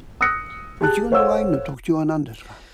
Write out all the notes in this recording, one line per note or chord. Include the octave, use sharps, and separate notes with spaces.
D#6 E6 F#6 A#6 C#7
G4 G#4 A5 F#6
A4 C5 C#5 F5 F#5 E6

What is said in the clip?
いちごのワインの特徴は何ですか？